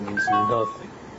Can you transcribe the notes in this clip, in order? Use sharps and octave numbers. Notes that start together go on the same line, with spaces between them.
G6
G#6
F#5
C#6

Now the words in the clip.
That means nothing.